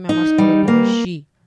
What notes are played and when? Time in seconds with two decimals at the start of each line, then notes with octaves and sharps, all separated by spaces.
0.09 D#4
0.38 G3
0.68 A#3